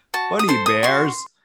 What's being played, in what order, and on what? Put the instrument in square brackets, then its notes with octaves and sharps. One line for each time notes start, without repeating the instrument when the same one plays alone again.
[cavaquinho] F#4 A5
D#6
A4 C5 C6
D#6
F#4 C6